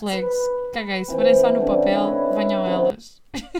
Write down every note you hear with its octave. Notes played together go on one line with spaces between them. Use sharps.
B4
E3 C4
D3 C#4
E4 B4 C#5 D#5
C3 D#3 F#3 C#4